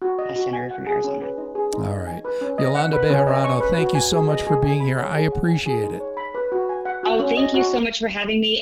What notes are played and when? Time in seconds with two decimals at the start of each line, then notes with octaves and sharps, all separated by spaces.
0.02 F#4
0.19 D#5
0.36 F#4
0.53 G#5
0.71 F#5
0.87 G#4
1.04 C#4
1.22 B4
1.38 D#4
1.55 G#4
1.73 D#4
1.90 D#5
2.07 G#5
2.25 B4
2.41 C#4
2.58 D#5
2.75 F#5
2.93 B4
3.10 C#4
3.27 D#5
3.44 C#6
3.60 B4
3.78 F#4
3.95 G#5
4.12 G#4
4.29 D#5
4.47 G#4
4.63 G#5
4.80 B5
4.97 C#5
5.15 G#4
5.32 F#5
5.48 G#5
5.66 G#4
5.84 D#4
6.00 C#5
6.17 B5
6.35 B4
6.52 F#4
6.69 G#5
6.85 F#5
7.03 F#4
7.20 C#4
7.37 D#5
7.54 F#4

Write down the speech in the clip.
a senator from Arizona. All right. Yolanda Bejarano, thank you so much for being here. I appreciate it. Oh, thank you so much for having me.